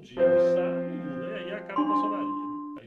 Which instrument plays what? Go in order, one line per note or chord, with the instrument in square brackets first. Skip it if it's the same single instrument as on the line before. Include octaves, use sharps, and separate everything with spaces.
[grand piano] F3 C4 C5
[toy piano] D4 C6